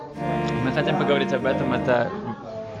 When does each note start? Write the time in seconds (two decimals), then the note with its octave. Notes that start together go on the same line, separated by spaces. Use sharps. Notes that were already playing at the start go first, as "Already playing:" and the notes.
0.16 D2 D3 F3 A#3 F4
0.79 G3 A#3 F4
1.41 F2 D3 G3 A#3 D#4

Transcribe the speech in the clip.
мы хотим поговорить об этом, это